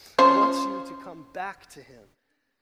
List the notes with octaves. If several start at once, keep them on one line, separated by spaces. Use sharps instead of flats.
F3 C#4 C5